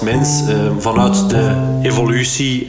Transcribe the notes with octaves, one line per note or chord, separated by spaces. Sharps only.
D3
G3
C3